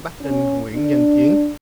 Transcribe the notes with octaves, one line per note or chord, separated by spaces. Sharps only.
C#4
D4